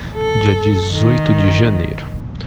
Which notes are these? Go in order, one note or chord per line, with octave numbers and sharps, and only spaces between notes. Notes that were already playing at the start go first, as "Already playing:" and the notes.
A4
D#3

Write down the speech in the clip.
dia 18 de janeiro.